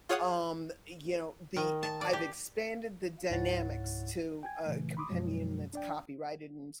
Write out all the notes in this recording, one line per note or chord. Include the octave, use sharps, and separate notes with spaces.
F4 G#4 C#5 F5 F#5 D#6
D#3
A5
D5
G4
C#2 G#2 E4 C#5 F#5 A6
G5 G#5 G#6
A#2 C#3 E3 A3
B5 C6 D6 D#6
F#2 B2 F3 F#3 G#3
D4 D5 G5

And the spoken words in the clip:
um you know the i've expanded the dynamics to a compendium that's copyrighted and it's